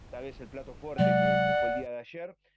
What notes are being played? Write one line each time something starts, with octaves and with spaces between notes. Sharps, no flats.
C3 F#3 G#3 D5 F#5